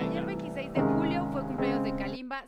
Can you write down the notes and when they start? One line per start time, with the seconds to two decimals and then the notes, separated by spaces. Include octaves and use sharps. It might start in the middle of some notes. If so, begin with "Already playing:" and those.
Already playing: C2 C3 E3 A3
0.75 C#2 C3 D#3 G#3 C#4
1.58 C#3 G#3 C4